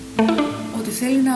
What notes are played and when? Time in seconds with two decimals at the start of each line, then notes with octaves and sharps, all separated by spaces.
0.19 A3
0.28 E4
0.38 D4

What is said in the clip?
ότι θέλει να